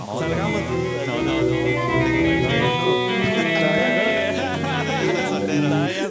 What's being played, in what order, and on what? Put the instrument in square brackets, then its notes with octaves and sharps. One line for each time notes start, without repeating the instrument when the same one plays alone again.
[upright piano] E2 [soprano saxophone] E4
[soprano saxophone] D#4
[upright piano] E2 [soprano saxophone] D4
[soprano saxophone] C#4
[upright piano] B2 [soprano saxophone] C4
[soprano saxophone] C#4
[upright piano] F#3
[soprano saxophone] D4
[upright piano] C2 [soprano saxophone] D#4
[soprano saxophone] D4
[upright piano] B2
[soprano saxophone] C#4
[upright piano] B2 [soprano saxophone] D4
[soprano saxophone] F4
[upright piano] C2 [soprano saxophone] E4
[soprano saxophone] D#4
[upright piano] E2 [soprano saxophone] D4
[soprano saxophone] C#4
[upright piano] B2 [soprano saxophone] C#4
[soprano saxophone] A#3
[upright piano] B2 [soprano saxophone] B3
[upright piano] F#3
[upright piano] G3 [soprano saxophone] A#3
[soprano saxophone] A3
[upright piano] E3 [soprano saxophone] A#3
[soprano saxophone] A3
[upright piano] G3
B3
F#2
F#2
[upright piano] D#3 [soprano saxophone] A#3
[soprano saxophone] A#3
[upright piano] A3 [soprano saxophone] C#4
[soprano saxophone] C#4
[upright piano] F#3 [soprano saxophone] D4
[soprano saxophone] D4
[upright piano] G2 [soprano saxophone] G4
[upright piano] D3 [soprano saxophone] A4
[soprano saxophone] G#4